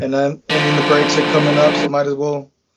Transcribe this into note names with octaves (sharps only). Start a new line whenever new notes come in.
D3 F3